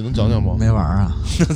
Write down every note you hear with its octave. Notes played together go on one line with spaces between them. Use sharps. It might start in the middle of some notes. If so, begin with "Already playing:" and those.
G#1 D2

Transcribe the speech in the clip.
能讲讲不？没玩啊。